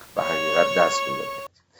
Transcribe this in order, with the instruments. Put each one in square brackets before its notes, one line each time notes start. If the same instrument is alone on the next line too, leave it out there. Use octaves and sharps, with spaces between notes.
[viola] C#5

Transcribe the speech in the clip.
به حقیقت دست پیدا کردیم.